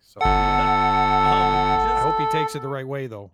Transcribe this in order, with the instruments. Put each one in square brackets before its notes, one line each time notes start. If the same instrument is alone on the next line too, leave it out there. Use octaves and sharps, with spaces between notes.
[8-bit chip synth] G1 F#5 [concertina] A4